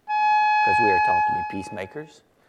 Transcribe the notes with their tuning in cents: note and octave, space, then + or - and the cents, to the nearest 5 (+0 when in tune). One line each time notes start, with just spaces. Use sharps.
G#5 +35